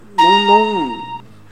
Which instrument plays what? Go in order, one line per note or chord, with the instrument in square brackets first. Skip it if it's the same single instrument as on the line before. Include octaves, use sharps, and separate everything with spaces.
[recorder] A#5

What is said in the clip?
não. não